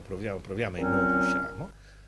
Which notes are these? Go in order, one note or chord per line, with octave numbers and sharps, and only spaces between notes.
A#2 F#3 C4 C#4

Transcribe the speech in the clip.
proviamo, proviamo e non riusciamo,